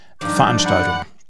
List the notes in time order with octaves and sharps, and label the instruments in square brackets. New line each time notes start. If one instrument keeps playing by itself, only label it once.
[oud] G2 D#3 F3 [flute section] D4 D#4 G6 [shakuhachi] D6
[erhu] F#5 [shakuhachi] B5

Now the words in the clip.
Veranstaltung.